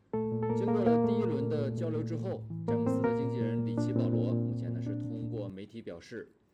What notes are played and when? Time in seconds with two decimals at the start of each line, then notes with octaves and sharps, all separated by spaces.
0.13 A#2 A3 A4
0.32 A#2
0.43 A4
0.50 A#2 A#3 A#4
0.68 A#2 A#3 A#4
0.86 A#2 A#3 A#4
1.04 A#2 A3 A4
1.22 A#2
1.41 A#2
1.58 A#2
1.78 A#2
1.95 A#2
2.14 A#2
2.31 A2
2.50 E3
2.68 A2 A#3 A#4
2.86 A2 C4 C5
3.04 A#2 A#3 A#4
3.23 A#2
3.41 A#2
3.59 A#2
3.78 A#2 D4
3.96 A#2 C4
4.13 A#2
4.32 A#2
4.50 A#2
4.68 A#2
4.87 A#2 D4
5.05 A#2
5.23 A#2